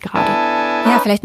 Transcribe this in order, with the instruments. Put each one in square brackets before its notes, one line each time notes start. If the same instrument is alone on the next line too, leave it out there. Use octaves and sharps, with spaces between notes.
[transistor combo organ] B3 E4 A4 [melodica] D4 G#5
[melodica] C#4 D#4 B4